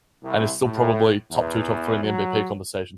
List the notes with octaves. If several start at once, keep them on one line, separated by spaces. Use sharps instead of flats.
C2
A2
E2
F#3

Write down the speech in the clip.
and is still probably top two, top three in the MVP conversation.